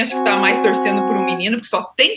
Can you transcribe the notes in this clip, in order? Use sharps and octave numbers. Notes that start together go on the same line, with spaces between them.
C4 F#4 G#5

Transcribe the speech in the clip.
acho que tá mais torcendo por um menino, porque só tem